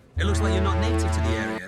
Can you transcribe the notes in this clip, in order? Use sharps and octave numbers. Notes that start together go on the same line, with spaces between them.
E2 A2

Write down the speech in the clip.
It looks like you're not native to the area.